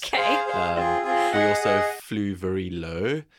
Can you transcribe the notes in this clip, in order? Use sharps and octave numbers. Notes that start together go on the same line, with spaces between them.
G#4 C5 F5
G#4 C5 F5
C4 F4 G#4
C4 F4 G#4
G#4 D#5 F#5
G#4 D#5 F#5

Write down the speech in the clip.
Okay. Um, we also flew very low